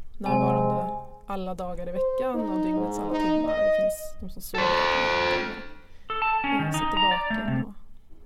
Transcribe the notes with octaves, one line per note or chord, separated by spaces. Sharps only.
C3 G#3 C4 G#5
C5
D#4
G#2
D#4
D#5
A4 C5
A4
A5
C#4
D#3
D#4
A#5
D5
A3
C3